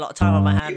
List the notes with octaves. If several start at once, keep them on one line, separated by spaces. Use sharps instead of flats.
G2